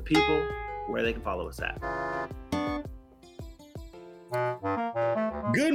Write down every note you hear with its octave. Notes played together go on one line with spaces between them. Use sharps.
G#4
C#3 E3 F4
B3 D4 C#6
B2
G2
A#3
A#2
A3
D2
G#3